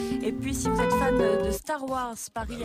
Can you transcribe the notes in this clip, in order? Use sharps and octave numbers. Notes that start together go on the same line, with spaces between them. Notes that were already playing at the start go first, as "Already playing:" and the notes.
Already playing: A#3 G4
C4
A#2
F3 A4
B4
A3 B4
B4
G4 C#5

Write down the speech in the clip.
Et puis, si vous êtes fan de Star Wars, Paris Bah oui.